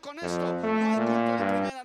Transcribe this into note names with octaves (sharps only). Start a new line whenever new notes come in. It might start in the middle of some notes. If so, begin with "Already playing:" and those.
F2
A3
A#2
G2